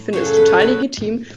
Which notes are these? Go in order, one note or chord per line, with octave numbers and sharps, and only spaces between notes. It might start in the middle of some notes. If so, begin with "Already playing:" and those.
Already playing: A2
F#2 C#3 F#3 C#5
A4
B4
C#5
B2 F#3 B4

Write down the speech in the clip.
finde es total legitim,